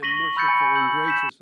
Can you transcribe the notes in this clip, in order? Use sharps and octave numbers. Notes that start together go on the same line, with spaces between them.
C#6 A#6 B6 D#7 F#7 G7
B5 E6 F#6 G6 A6 C#7
G#5
E6 G6 F#7
G6 B6 E7